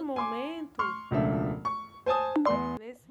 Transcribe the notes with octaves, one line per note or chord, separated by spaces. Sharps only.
G#5 C6 D6
C6 C#6 F6
E1 C#2 F3 A3 D4 E5
C#6
C5 G#5 A5 D#6
E2 B3 C6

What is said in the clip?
momento, nesse